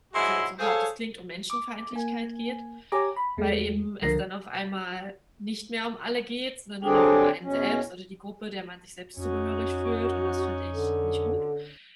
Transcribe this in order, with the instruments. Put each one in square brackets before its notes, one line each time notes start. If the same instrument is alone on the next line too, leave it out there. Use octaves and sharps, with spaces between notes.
[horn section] G#2 F#3 E4 F#4 C6
G#4 A4 C5 C#5 F5
[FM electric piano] D6
A#3 G#5
G4 C#5 G#5 A#5 D6
B5
E2 G#3 A3
C#2 D3 F3 A#4 A#6 C7
[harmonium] D3 F#3 C4 D4 G4 G#4
E2 B2 C#4
[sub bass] F2 [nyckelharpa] C#4 D#4 [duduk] F#4
[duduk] D3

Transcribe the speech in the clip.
so, so hart es klingt, um Menschenfeindlichkeit geht, weil eben es dann auf einmal nicht mehr um alle geht, sondern nur noch um einen selbst oder die Gruppe, der man sich selbst zugehörig fühlt. Und das finde ich nicht gut.